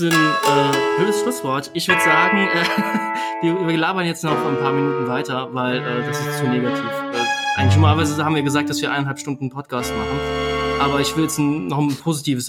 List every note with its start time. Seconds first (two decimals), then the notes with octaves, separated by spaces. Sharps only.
0.11 C#5 E5 C#6
0.43 G#4 A4 C#5 E5
0.73 E4
1.90 E4 A4 B4 C#5
4.28 A#3 B3 D#4 F#4 A#4
5.68 D3
6.64 C#4
7.13 G#5
7.60 G2
8.00 D4
9.79 D2 C4 A4 F5 C#6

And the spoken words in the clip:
ein äh, blödes Schlusswort. Ich würde sagen, äh, wir, wir labern jetzt noch ein paar Minuten weiter, weil äh, das ist zu negativ. Äh, eigentlich normalerweise haben wir gesagt, dass wir eineinhalb Stunden Podcast machen, aber ich will jetzt ein, noch ein positives